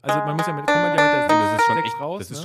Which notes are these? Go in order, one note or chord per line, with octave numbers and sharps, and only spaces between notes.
G#3
G#3
D4
D4
D#4
A#4